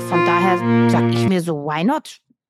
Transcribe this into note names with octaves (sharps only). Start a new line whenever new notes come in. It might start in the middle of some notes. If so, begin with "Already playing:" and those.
Already playing: A#2 F3
F4
A#2 A#3